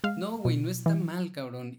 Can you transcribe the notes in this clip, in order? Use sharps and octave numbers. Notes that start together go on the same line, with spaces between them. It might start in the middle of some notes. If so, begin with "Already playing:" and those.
G#3 F5
B2
E3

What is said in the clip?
No, güey, no está mal, cabrón.